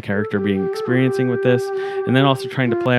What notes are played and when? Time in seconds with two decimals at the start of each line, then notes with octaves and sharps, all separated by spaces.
0.11 A4
0.32 G4
0.53 G4
0.74 A4
0.86 F4
0.96 G4
2.64 F4